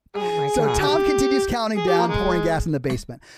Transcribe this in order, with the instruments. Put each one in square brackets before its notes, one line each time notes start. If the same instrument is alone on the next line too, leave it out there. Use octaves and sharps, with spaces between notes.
[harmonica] G#4
G#4
G4
G#4
G4
A#3
G#3